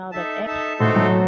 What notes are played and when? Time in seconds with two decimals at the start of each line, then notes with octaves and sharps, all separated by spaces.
0.12 D#4 A4 E5 A5
0.46 D#4 A4 E5 A5
0.79 A2 A3 D#4 F#4 A4 C5
0.96 F#3